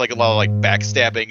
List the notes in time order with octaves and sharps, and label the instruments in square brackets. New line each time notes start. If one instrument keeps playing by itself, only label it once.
[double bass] G#2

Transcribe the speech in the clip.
like a lot of like backstabbing